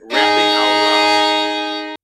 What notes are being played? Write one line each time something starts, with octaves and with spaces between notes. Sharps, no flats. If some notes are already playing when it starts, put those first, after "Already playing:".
D#4 G#4